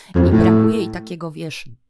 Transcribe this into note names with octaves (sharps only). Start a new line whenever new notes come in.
F2
F#2
A2